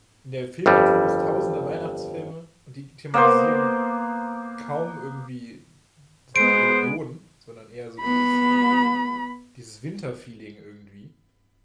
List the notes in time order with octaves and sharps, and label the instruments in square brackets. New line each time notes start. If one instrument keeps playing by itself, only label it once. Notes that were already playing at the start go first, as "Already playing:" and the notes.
[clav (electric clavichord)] G1 F2 G3
[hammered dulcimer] A#3 B3 C5
[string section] G#3 B3 [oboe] C5 [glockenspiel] D7
[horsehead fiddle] B3 B5